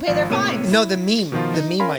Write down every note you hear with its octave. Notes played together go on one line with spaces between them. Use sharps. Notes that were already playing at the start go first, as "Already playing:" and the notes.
G#1 F3 F5
A2 C3 A#3 C#5 D#7
E4
B2 D#3 F3 F4
D#4
C#4 A#4 F5 G#5 B5 C6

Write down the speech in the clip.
pay their fines. No, the meme, the meme I